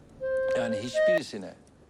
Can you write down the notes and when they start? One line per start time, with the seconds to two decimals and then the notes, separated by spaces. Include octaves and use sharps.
0.20 C5
0.94 D#5